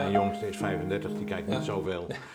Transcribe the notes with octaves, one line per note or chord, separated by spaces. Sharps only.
G#3 F5
D#3
G#3
D#3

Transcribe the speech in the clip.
mijn jongste is 35, die kijkt niet Ja. zoveel